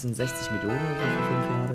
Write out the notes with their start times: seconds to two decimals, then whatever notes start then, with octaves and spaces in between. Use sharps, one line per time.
0.20 E2 E4 B4
0.68 D#4 A4 G5 A5
0.99 C3 E3 F#3 B3 B4 C5 E5
1.15 A3